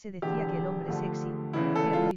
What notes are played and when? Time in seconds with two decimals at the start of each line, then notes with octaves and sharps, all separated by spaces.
0.22 E1 E2 D3 G4
0.88 D2 D3 F3 A3
1.53 E1 E2 C#3 E3 E4
1.76 A4
1.93 F4